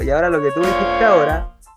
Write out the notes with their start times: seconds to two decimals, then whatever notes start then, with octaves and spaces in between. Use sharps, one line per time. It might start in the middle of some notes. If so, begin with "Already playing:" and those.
0.25 C#5
0.61 A#2 D3 F3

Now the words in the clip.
y ahora lo que tú dijiste ahora